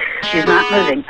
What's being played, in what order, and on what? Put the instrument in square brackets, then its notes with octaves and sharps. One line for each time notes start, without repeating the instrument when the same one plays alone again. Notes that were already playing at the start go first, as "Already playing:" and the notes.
[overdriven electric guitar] G#3
[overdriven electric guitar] B3 [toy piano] G#4
[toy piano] F#4 A5